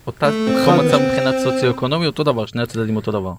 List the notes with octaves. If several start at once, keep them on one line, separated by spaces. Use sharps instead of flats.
A3
C4
B3
C4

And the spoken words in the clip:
אותה אותו מצב משמע. מבחינת סוציו-אקונומי אותו דבר שני הצדדים אותו דבר.